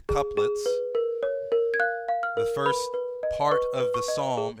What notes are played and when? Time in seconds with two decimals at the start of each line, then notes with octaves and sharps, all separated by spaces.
0.09 G#4
0.37 G#4
0.66 B4
0.95 A#4
1.23 C#5
1.52 A#4
1.74 G#6
1.80 F5 F#6
2.08 F5
2.23 F6
2.37 A#4
2.66 B4 B5
2.94 B4
3.23 D#5
3.51 B4 C#6
3.80 B4
3.94 C#6
4.08 D#5
4.37 G#4